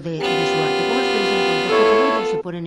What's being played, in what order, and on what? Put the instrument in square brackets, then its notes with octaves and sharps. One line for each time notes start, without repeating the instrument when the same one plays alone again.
[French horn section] F#2 C#4 G4 [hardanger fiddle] B3 F4
[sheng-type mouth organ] E4 C#5 [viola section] A4